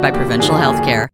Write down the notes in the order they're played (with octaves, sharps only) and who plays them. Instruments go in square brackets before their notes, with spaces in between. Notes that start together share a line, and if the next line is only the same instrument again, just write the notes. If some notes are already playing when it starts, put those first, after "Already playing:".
Already playing: [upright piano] D#2 D3 F3 D4 F#4
D#2 G4
D3 F3 G#4
D#2 G#4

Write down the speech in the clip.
by provincial health care.